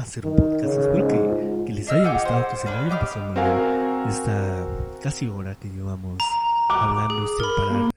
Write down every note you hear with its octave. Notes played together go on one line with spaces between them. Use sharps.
D#3
C#3
G#2
F4
D4 D#5 E6 F6
G#4 F#5 G5 D6
C5
C#4 D4 B4
D#4 G4 D6 F6
C4 F#4 A#4 F5 G#5
A#5
D6
G#4
A#4 B5
A#3